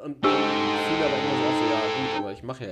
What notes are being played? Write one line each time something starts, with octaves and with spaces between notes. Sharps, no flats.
D4 D#4 G4 A4 C5 G5 E6